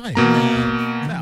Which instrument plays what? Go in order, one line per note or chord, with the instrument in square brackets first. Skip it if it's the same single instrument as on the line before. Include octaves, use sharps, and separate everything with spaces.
[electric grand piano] B2 A#3 A#5